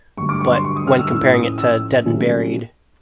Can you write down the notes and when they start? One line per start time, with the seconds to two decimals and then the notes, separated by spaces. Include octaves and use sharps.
0.17 G2 D3 F#3 A3 C#6
0.29 D6
0.41 C#6
0.52 C6
0.64 C#6
0.76 D#6
0.87 F6
0.99 E6
1.11 A2 F3 A3 C#4 E4 E6
1.34 D#6
1.58 E6
2.04 C3 D#3 F#3 A3 C#4